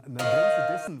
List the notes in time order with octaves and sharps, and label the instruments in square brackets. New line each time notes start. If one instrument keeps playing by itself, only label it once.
[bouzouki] D#3 D#5 F5